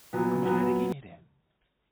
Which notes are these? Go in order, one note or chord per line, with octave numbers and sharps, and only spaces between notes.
A#2 F#3 B3
A#2 F#3 B3